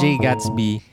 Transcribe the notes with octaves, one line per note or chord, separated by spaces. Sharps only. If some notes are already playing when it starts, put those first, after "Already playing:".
Already playing: A#5
A2
A#5
A2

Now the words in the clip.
Jay Gatsby.